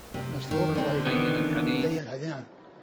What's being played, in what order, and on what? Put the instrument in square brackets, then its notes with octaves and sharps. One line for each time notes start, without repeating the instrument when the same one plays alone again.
[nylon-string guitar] C3
D#3
D3 C4
[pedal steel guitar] D#3 E3 B3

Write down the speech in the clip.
مستور لضعيف. لين الحديث. لين الحديث نعم.